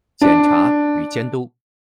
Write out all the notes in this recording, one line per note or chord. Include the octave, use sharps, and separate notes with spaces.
D4